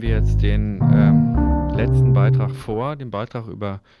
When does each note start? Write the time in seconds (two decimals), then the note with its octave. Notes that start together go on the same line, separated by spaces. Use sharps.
0.05 G#1
0.80 B2 D#3 A#3
1.34 C2 D4
1.75 C3